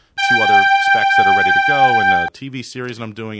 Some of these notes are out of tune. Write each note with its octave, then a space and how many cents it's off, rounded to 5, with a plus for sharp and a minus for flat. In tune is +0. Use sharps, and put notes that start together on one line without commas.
G5 +5